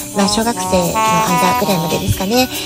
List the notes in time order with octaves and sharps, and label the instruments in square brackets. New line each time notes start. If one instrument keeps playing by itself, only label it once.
[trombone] G#3
F#3
A3
B3
D#3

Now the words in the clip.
まあ、小学生の間ぐらいまでですですかね、